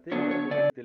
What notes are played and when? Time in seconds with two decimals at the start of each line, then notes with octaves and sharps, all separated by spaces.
0.12 D3 F#3 B3 D4 C#5
0.31 C#5
0.51 C#3 D5